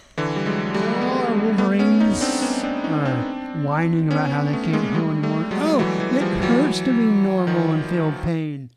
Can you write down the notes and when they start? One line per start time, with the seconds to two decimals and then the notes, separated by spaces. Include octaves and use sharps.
0.17 D3 E3
0.36 G3
0.46 F#3 G#3
0.74 G3 A3
1.02 A3 B3
1.58 A3 B3
1.79 B3 C#4
2.00 C#4 D#4
2.21 C4 D4
2.42 B3 C#4
2.63 C4 D4
2.84 C#4 D#4
3.05 C4 D4
4.11 B3 C#4
4.32 B3 C#4
4.53 A3 B3
4.73 G#3 A#3
4.94 G3 A3
5.23 G3 A3
5.51 F#3 G#3
5.79 E3 F#3
6.00 E3 F#3
6.21 F3 G3
6.42 E3 F#3
7.47 D#3 F3